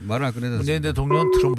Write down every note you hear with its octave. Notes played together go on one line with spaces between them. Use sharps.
F#4